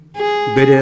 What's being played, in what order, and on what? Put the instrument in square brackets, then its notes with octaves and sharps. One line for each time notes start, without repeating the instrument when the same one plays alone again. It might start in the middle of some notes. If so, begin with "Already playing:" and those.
[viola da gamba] G#4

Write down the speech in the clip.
bere